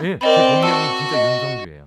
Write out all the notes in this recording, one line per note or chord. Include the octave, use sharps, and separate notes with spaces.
C4 A#4 D5 D#5 B5
F#4 A5 E6
D#5